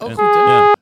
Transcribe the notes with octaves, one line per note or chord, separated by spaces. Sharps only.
G#4